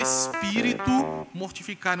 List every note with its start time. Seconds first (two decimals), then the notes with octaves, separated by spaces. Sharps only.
0.01 C3
0.34 E4
0.56 A1
0.79 G3
0.99 D#2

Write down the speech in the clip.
Espírito mortificarem